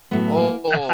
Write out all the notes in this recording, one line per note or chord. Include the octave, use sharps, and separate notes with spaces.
A2 F#3 A3 B3
A#3